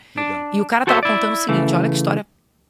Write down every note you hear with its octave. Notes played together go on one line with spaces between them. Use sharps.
D4
F#4 A4 C5 C#5 D#5 E5
E4 D5
C#3 E3 A3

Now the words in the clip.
Legal. E o cara tava contando o seguinte: olha que história